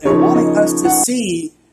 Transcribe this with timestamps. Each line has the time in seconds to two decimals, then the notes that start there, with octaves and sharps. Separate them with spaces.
0.05 C#3 F3 A#3 D#4 C#5
0.35 D#5
0.84 F#5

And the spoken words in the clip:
and wanting us to see